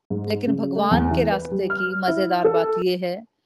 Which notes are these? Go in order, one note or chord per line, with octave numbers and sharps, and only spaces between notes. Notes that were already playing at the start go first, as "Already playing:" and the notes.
G#2
C#3
A3
E2
E3
B4
G3
F6
E4
A4